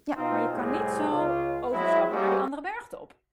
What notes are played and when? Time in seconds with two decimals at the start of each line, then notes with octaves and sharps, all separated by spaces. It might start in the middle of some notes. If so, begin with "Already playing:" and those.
0.15 B2 C4 D#4 F4 C5
0.53 C2 A2 G3 C4 G#4
1.09 C#2 F4
1.72 F#3 G#3 C4 E4
2.10 G3 G#3 A#3 C4 C#4 F#4